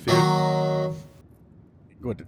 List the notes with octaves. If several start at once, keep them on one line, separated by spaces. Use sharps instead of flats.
D#3 F#3 A#3